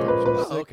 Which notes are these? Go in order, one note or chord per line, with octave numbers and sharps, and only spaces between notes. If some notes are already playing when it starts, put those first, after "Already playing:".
Already playing: A#2 F3 G#3 C#4
B4
B4